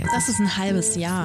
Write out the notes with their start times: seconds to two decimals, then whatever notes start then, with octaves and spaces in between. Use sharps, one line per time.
0.04 A#5 G6 B6
0.68 A3